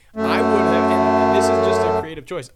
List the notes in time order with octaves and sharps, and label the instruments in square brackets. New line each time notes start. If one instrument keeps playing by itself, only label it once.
[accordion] F#2 A3